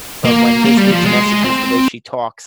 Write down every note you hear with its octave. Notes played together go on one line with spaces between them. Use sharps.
A#3
A#3
G3
F3
G#3
C4